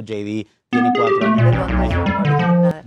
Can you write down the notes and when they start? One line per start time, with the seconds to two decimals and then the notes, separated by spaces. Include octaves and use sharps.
0.73 B3
0.95 G#4
1.07 G4
1.21 A3
1.38 A#2
1.52 A1
1.68 B1
1.91 F2
2.06 G3
2.25 D3
2.39 F3